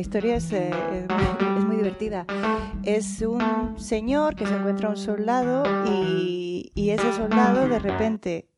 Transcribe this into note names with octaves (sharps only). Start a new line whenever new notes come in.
G3
F#3
E3
D#3
E3
E3
F#3
G3
F#3
G3
F#3
F#3
G3
A3
G3
G3
G3
A3
A3
G3
G3
G3
G3
F#3
G3
E3
G3
F#3
E3
E3
G3
G3
A3
G3
F#3
D#3
C3
E2
F#2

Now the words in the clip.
historia es, eh, es, muy, es muy divertida. Es un señor que se encuentra un soldado y, y ese soldado de repente,